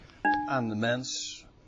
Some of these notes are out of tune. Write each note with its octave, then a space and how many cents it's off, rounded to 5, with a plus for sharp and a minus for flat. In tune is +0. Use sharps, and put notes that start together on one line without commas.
D4 +35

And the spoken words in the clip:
aan de mens,